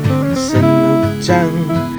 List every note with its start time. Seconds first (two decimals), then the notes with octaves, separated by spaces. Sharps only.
0.10 C4
0.23 C#4
0.36 C4
0.49 D#4
0.62 E4
1.69 E4